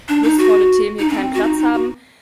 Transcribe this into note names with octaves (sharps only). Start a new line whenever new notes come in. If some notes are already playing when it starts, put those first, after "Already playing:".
D4
D#4
F#4
D#4
D4
C4
F#4
D#4
D#4
F#4